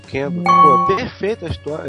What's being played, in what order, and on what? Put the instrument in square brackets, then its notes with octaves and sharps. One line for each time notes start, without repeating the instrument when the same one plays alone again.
[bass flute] F3
[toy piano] G5 C#6